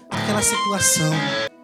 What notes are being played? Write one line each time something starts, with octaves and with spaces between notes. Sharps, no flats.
D2 A2
A#4
C6
C5
G#3 C#4
A4 C#5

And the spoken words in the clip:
aquela situação.